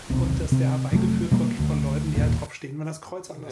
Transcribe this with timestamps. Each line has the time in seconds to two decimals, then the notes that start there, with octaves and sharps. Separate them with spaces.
0.10 D#1 B1 C3
0.52 C3 C4
0.91 F1 C3 F#3 A3
1.31 B2 G3 A#3
1.59 D2
2.15 G#1 D#2 A#2